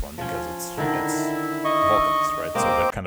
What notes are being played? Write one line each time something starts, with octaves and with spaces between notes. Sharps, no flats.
F3 C#4
D3 D#3 E4
D#5 C#6
A#3 C4 G4 C5 D#5 A#5 D6